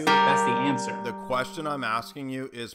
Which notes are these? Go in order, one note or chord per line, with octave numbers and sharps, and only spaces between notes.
G3 A#4